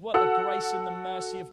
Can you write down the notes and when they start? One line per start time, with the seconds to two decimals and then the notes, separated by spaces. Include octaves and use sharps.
0.14 F#4 A4 F#5 E6